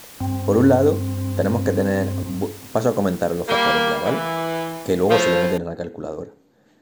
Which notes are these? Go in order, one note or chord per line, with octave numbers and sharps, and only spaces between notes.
G2 C4
G3 A#3
E3
A2 F3